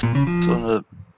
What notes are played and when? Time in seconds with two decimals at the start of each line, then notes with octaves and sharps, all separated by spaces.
0.03 A#2
0.15 C#3
0.27 F3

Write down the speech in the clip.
ne-